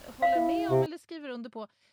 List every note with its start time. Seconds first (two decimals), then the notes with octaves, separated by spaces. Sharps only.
0.22 F5
0.35 E4
0.71 C3